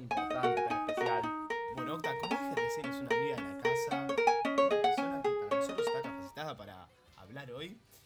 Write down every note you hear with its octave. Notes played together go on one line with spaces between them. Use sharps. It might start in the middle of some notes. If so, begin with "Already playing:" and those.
G#5
D#4 F#5
D#5
F#4 A#4 F#5
G#5
D#4 G#5
D#5
F#4 A#4
A#5
D#4
A#4
D#4
A#4
A#5
C#4 G#5
A#4
C#4
A#4
C#4
A#4
C#4 F#5
C#5
A#4
G#5
C#4 D#5
C#5
G#4 D#5
F#5
C#4 G#5
G#4
C#4 C#5
D#5
A#4
A#5
C#4